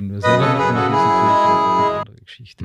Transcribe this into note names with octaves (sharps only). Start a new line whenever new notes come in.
F#2 B4 D#5
C#3 A4 C#5
F#2 G#4 B4
C#3 F#4 A4
F#2 E4 G#4
F#2
G#3
F#2
F#2
G#3